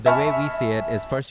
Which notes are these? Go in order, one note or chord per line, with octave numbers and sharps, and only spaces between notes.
E5 G#5 A5 B5 C#6 F6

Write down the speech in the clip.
the way we see it is first